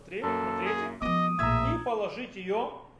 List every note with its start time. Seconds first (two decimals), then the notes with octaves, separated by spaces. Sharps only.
0.23 F#2 A#3 A4
0.65 G#4
1.02 F3 B3 D#5 D6 D#6
1.39 A#1 A2 E5 A#5 E6 G#6